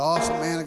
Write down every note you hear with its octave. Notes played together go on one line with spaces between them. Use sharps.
A#3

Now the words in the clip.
awesome man of